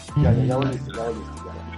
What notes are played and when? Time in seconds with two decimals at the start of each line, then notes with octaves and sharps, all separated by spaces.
0.16 D3
0.22 E2
0.28 A2
0.34 C3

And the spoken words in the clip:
Ya, ya, ya volviste, ya volviste, ya.